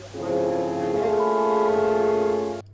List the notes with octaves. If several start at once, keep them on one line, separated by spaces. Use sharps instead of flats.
A2 C#3 F3 C4 F4 G#4
A3 A#3 C#4 F4 G#4